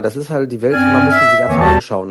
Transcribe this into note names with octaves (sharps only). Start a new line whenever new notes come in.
G2 C4 C#4 D5 G#5 F6
E5
F2 D#3 E3 A#3 C#5 G#5
D#2 G3 F#4 G4 A5